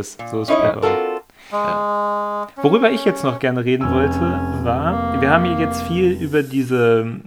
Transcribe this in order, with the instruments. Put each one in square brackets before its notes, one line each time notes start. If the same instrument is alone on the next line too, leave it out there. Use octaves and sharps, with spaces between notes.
[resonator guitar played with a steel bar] A#2
C#4 D#4 E4 C5 C#5 D#5
C4 D4 F4 F#4 A4 A#4
[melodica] G#3
C#4
[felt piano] F1 E6 [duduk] C#4
[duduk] A#3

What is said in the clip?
ist. So ist Pep ja. auch. Ja. Worüber ich jetzt noch gerne reden wollte, war, wir haben hier jetzt viel über diese